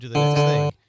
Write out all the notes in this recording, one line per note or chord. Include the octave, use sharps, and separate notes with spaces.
D3
D3